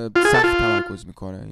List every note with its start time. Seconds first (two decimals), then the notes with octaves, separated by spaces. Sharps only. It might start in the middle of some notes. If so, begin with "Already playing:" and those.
0.16 F4
0.25 G#4
0.34 A4
0.44 F4